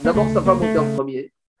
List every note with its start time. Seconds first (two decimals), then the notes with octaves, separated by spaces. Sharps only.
0.05 A#3
0.14 D2 C#3 A3
0.45 A#3
0.62 A3
0.77 C#3